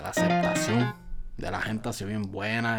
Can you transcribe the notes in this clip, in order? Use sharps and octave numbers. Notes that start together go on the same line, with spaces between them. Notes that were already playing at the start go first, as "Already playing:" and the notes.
F3 D#4 D#5
F4 F5
D#4 D#5
D#3 D#4
F3 F4
G#3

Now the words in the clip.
La aceptación de la gente ha sido bien buena.